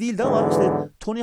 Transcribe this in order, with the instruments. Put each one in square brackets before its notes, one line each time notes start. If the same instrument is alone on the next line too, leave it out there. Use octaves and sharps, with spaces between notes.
[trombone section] E2 G#2 D3 E3 F#3 B3